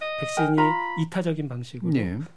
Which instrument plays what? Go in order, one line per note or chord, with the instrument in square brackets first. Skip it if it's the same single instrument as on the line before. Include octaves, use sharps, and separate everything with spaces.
[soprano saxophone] D#5
[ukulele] A#4 G5 G#5
[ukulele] F4 A#5 [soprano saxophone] B5